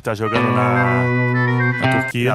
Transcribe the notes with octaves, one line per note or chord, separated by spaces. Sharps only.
D#5
B2 D5
C#5
C5
B4
A4
A#4
C5
B4
C3 C5